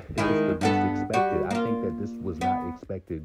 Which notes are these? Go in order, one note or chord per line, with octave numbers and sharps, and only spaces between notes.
D#3 G#3 E4
G2 B3 A4
G3 F#4
A#3 F4
B3